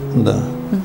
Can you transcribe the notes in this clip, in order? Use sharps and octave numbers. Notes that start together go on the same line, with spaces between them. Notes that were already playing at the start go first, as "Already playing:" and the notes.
Already playing: C#3
B3
E3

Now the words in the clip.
Да. Угу.